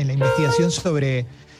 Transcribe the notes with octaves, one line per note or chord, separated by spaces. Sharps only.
A#4 C5
A#4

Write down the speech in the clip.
en la investigación sobre,